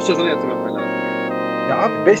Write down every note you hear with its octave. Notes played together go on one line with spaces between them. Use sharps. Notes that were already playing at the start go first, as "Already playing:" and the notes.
Already playing: A#2 F#3 C4 D#4 A4 C5
A#4 C#5
C5 D#5
D#3 A3 D#4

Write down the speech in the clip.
sezona yatırım yapman lazım yani. Ya abi 5